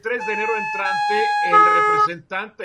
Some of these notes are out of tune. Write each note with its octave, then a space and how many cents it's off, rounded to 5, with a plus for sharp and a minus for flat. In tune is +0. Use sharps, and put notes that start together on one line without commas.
A5 -30
G#5 -5
G#4 +30